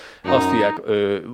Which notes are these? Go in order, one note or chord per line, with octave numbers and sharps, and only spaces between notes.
F#2 D#4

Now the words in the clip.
Azt hívják ö,